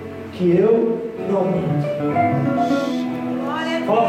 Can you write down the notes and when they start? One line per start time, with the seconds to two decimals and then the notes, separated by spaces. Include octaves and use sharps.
1.56 E2
1.69 D3
1.84 D5
2.00 D3
2.16 F5
2.32 C#3
2.45 C#4
2.57 F5
2.70 C#4